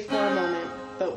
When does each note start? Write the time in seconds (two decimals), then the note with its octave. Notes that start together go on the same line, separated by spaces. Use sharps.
0.08 G#2 C4 D#4